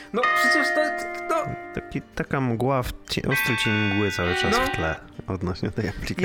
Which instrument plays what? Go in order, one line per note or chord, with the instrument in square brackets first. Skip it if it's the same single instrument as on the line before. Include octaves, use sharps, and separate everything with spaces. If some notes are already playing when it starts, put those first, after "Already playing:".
[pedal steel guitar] F4 D#5
[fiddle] A5 C#6 [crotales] G6 B6 D#7
[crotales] F#6 F7
[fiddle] F#4 G4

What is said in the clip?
No przecież to, no, Taki, taka mgła, w cie, ostry cień mgły cały czas No. w tle odnośnie tej aplikacji.